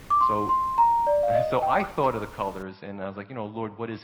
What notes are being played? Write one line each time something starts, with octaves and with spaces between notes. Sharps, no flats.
D6
C6
C6
A#5
D5
F5
D#5
G5